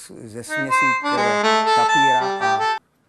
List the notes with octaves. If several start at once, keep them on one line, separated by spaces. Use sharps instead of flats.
D#4
C5
D4
G#3
A3
A4
A5
G3
G4
A4